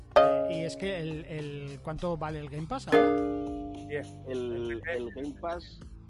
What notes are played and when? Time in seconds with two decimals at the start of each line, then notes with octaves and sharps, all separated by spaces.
0.16 C#3 D#5
2.92 D4 G#4 A#4 F5